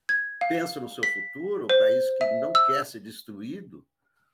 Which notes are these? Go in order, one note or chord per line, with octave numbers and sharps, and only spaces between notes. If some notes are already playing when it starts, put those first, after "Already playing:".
G#6
F5
B6
C5
E5
E6